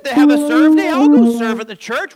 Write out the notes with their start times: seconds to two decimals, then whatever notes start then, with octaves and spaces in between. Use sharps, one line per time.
0.16 D4
0.50 D#4
0.84 D#4
0.94 C4
1.01 D4
1.17 A#3
1.34 A#3